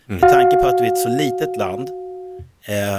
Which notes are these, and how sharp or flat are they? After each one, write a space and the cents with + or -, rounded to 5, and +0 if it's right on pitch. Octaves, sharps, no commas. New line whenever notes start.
F#4 +0 F5 +15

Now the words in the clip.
Med tanke på att vi är ett så litet land